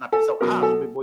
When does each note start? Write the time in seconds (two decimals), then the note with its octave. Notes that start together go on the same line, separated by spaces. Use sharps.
0.12 A4
0.41 B2 F#3 A#4
0.62 A4